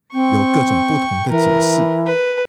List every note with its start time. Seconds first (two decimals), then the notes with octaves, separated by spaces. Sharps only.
0.14 C4 G5 C#6
1.29 E3 A#4 B4
2.06 B4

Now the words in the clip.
有各种不同的解释。